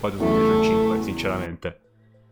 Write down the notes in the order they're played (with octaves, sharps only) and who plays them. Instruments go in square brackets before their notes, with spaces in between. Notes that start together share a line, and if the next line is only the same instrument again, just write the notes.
[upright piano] E2 C#3 F#3 [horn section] A3